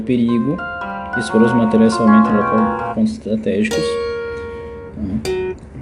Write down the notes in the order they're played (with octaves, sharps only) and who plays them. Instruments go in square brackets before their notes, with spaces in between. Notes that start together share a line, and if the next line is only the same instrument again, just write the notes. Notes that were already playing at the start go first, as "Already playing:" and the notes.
[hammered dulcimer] C5
F5
G3
F#5
F#3
A#3
F4
C#4
B2
G5
A#3
A#2
[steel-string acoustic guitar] A#4 C#5
F#3